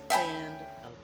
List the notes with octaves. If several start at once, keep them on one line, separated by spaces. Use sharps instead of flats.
E5 G5 G#5 B5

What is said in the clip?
fan of